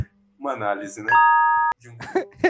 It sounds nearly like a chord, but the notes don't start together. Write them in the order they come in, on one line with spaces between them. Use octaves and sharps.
G#6 A#5 D#6